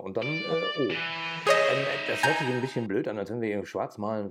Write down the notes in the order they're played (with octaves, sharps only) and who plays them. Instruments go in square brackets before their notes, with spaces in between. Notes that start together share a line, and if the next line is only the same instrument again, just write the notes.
[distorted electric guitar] D5
E3
[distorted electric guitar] D#4 E5 [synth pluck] G#4 C#5 D#5
[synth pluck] G#5 A#5 G6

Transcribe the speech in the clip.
Und dann, äh, oh. Ähm, äh, das hört sich ein bisschen blöd an, als wenn wir hier schwarz malen